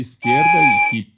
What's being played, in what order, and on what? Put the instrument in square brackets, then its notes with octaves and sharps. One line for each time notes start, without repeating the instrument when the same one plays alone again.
[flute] G#5 [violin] D7